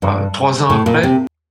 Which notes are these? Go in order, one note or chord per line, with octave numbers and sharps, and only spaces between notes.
G2
A2
A#2
C3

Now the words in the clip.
trois ans après,